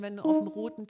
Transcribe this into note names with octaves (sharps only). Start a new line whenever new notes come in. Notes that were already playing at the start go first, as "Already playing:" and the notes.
D#4